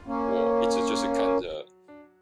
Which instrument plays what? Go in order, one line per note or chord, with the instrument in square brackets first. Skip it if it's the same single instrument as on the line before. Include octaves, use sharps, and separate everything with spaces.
[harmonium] A#3 C#4